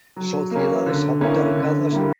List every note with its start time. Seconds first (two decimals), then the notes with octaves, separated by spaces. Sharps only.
0.16 F#3
0.51 A#3 C#4
0.86 D3
1.21 A#3 C#4 E4
1.56 D3
1.90 G3 A#3 E4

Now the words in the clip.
Sociedades abotargadas